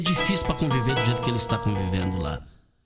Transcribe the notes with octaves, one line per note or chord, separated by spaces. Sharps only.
D#5
B2 E4 E5
B2
A#3
F#5
B2 E4 E5
A#3
A#3
B2
B2